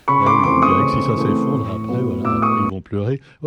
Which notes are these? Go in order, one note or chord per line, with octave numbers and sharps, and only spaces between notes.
C#3 B5 C#6
C6 D6
E3 A3 C4 C6 D6
C#6 D#6
C#3
E3 A3 C4
A2
F#3 B3
A2 D6 E6
C#6 D#6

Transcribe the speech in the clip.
Eh oui, vous me direz que si ça s'effondre, après, voilà, après ils vont pleurer.